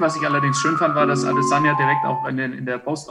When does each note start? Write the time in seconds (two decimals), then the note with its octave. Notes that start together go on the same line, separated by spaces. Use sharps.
0.08 C#6
0.19 D6
0.31 C#6
0.48 E6
0.56 F6
0.65 E6
0.76 D#6
0.88 D6
0.99 A#3 C#4 F#4 C#6
1.33 C6
1.45 C6
1.56 C6
1.67 A5
1.74 G#5
1.83 A5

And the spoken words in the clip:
Was ich allerdings schön fand, war, dass Adesanya direkt auch in, den, in der Post,